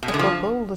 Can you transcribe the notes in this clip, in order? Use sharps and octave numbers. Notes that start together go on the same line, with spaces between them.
B2
G#3
D3
F3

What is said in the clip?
такой был